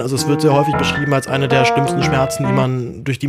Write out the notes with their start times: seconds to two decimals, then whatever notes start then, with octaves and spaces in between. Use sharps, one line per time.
0.18 D#3
0.51 G#5
0.73 F1
0.95 A6
1.28 F#1
1.51 A#3
1.86 F3
2.02 D#2
2.19 E5
2.44 G3